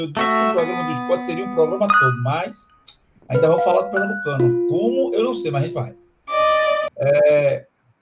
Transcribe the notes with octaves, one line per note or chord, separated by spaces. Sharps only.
A3 F#4 E5
B3
D#6 F#6
B4
F5
F#6
F4
D5 D#5 D6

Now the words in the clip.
Eu disse que o programa do esporte seria um programa todo, mas ainda vamos falar do Pernambucano. Como? Eu não sei, mas a gente vai. É,